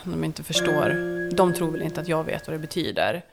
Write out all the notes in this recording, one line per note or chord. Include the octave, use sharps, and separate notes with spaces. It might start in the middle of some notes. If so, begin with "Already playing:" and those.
F3 D5 G#6